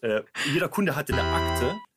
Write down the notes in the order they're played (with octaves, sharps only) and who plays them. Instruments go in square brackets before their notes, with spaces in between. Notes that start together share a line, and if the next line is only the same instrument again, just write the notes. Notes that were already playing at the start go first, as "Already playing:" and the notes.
[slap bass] E2 [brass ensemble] E4 G4 C5 [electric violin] B5